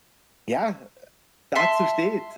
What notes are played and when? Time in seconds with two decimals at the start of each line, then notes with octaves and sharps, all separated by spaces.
1.55 E5 A5 C6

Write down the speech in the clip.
ja, dazu steht.